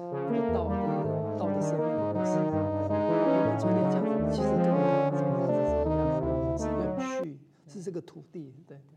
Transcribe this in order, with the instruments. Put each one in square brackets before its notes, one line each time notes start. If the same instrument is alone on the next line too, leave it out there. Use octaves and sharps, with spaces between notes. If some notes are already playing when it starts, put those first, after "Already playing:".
Already playing: [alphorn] F3
[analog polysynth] C#3
[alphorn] A3 [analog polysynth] A#3
[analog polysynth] E2
[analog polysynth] G3 [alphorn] A#3
[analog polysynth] D#3
[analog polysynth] G#2 [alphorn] A3
[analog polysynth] G#2
[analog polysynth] G3 [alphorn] D4
[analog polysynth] D#3
[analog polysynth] A#3 [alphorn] D#4
[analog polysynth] G#2
[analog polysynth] F#3 [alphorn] D#4
[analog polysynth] D#3
[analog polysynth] G2 [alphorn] D#4
[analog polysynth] G2
[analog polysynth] G#3 [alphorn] D#4
[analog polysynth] E3
C#4
A2
[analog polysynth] F#3 [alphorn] D#4
[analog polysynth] C#3
[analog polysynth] A3 [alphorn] D4
[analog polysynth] D#2
[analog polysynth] G#3 [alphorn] C4
[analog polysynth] F3
[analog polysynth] D3 [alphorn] C#4
[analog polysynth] D3
[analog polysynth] F3 [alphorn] C#4
[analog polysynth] C3
[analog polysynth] A3 [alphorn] D4
[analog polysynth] D2
[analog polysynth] D#3 [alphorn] D#4
[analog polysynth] C3
[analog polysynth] D2 [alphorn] E4
[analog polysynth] D2
[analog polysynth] A3 [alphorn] D#4
[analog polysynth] F#3
C4